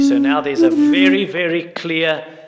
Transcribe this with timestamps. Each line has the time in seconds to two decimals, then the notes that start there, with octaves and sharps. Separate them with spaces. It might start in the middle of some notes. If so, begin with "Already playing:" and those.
Already playing: C#4
0.57 E4
0.71 E4
0.76 D4
0.96 C#4